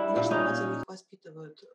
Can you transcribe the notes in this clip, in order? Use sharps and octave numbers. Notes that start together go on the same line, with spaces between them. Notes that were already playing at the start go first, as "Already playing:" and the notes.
Already playing: G3 D4 E4
A#2
C#4 D#4